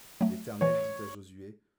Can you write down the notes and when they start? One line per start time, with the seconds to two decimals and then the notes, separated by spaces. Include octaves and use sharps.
0.21 F#3 A3
0.61 E3 C#5